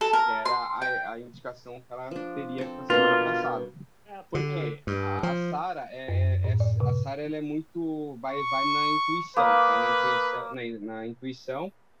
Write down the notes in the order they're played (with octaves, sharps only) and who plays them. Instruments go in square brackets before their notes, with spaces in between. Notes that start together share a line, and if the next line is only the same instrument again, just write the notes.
[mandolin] A4
A#4
C6
G5
[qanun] F3 D4
C4 A4
[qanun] B2 A#3 D4 [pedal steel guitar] F4
[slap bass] D3
G2
F3
[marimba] F#2
A2
D5
C3
[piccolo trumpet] C#6
[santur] A#3 D#6 [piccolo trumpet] B4